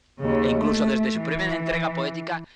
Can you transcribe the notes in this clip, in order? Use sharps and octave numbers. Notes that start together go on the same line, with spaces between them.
D#2 C#3
A3
E3